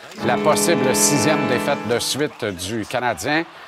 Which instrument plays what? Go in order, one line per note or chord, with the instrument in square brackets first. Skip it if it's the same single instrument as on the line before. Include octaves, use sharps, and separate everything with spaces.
[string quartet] D3 E3 A4 [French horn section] G#3